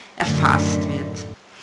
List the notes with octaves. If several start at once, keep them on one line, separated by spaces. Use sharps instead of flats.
F#2 A2 D3 D#3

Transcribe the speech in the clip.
erfasst wird.